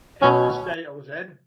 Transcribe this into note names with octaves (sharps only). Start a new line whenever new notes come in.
B2 F#3 C#4